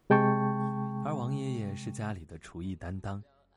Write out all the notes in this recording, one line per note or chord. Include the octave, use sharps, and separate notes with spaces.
C3 G#3 G5 A5 C#6